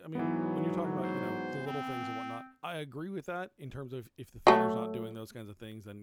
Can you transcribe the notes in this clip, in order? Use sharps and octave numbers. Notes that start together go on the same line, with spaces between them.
G#2 E3 F#3 B3
C5
C4
F#3 A3